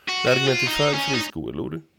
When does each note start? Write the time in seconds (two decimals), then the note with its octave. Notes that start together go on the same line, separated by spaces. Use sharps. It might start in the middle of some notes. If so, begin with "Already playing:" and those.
0.08 F#4
0.27 F#4
0.48 F4
0.67 D#4
0.94 C#4
1.14 D#4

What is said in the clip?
det argumentet för friskolor